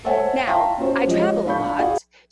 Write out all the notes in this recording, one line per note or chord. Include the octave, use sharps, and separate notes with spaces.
A4 C5 C#5 E5 F#5 G#5
E5 F5 G5 A5 A#5 C6
C#4 F#4 C5
F3 G3 G#3 C#5 D#5
D4 F5 B5 C#6 G6
F#4 G#4 D5 F5 F#5